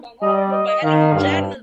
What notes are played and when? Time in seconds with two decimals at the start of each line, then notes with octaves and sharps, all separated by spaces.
0.22 G3 D#5
0.37 D5
0.52 D#5
0.68 D#5
0.83 D#3 F5
1.13 G2